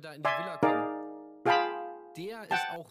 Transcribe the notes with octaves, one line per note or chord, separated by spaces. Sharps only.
D5 E5 G#5 C6
D#4 G#4 A#4 D5 F5
F4 G#4 F5 G5 A5 B5
F#5 G5 A5